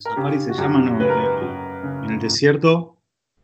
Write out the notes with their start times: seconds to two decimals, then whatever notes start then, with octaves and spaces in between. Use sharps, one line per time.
0.05 A#4
0.16 C#3 G4
0.49 F#4
0.58 F#2 G4
1.00 C#3 B4
1.10 A#4
1.19 B4
1.42 F#2
1.83 C#3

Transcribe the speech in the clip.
Safari se llama, ¿no? En el, en el desierto.